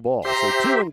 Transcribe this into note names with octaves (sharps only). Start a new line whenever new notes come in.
G4 C5 E5 A#5 C6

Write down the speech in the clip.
ball. So two and